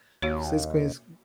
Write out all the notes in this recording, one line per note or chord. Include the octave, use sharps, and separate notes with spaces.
D#2 A#3 F#4 C#5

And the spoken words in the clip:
se vocês conhecem,